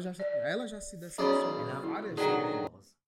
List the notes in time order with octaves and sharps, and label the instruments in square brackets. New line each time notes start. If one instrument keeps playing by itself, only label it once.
[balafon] D5
[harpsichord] B1 G#4 D5 [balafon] C#4 C#5 B5
[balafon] E4
[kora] D3 D#3 F#3 [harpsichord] G#4